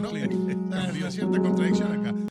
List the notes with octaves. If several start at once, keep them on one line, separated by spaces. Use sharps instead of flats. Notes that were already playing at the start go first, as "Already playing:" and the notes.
Already playing: G#3
F#3
F#3
G#3
F#3
G#3